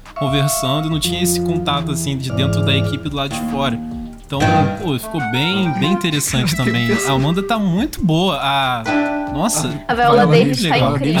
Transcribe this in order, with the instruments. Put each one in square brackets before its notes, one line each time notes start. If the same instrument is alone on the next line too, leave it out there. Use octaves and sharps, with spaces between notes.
[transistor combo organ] E5 F5 C#6
F2 F3
E2
E2 G#2 D5 F6
[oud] D#2
G2 D#3
[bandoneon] A3
F#5
A#4
A2
G5
F4
[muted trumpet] E5
[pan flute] G4
[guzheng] D4 E4 G4 B4